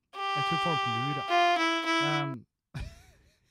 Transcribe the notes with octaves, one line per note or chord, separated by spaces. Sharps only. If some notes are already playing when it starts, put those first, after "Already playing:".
G4
F4
E4
E4